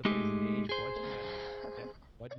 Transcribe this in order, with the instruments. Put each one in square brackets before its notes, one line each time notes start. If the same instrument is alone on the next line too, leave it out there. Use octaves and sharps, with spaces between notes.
[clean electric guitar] G#3 A3 D#4 G4 G#4
G#4 C5